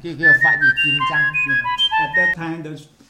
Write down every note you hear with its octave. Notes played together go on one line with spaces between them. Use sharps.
A6
A#6
G6
F7
C6
G#6
D#7
G#6
B5
G7
A5
A#6